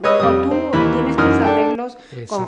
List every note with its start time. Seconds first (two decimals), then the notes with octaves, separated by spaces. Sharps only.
0.04 B4 C#5 D#5 D#6 E6
0.20 F2 G3 D#6
0.51 C4
0.73 D#2 E3 B5
1.18 F#2 E3 D#4 D#6 F6
1.44 D4 A4 G5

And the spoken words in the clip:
Luego tú tienes tus arreglos con.